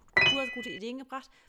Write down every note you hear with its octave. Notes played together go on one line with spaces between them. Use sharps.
B6 D#7 F#7